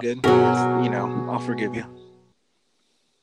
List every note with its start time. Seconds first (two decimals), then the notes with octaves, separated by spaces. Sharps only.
0.24 B2 F#3 F#4 G#4 A#4